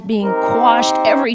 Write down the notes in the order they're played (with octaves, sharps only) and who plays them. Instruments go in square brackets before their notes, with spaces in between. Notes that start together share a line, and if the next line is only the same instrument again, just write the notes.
[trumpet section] C4 D#4 G4 A#4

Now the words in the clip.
being quashed, every